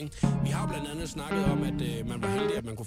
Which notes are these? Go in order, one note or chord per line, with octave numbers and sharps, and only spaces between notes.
C#3 F3 G#3 E4
E4
D#4
D4
C4
F#3
G3
D3 F3 G#3 A#3 D4
G#3
F#3
G3
G#3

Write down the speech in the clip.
Ikke? Vi har jo blandt andet snakket om, at øh, man var heldig, at man kunne